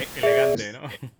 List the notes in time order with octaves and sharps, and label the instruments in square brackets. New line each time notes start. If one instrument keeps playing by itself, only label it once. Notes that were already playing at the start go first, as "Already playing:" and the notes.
[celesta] G#4 D5 E5